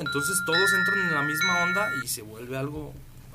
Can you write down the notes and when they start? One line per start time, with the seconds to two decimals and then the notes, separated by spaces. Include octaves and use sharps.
0.06 F6
0.52 F6 A6 A#6
1.41 F6 C#7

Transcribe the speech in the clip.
Entonces todos entran en la misma onda y se vuelve algo